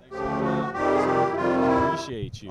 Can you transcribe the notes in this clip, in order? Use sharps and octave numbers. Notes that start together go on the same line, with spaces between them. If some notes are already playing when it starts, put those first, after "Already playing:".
D2 C#3 F3 A3 G4
F#4
F2 C3 D#3 G3 G4
G#4
G4
E4
F2 C3 D#3 G3 F4
F4
E4